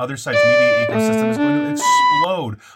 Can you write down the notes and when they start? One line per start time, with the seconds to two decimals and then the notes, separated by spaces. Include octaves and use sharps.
0.34 D5
0.91 A3
1.39 D4
1.82 B5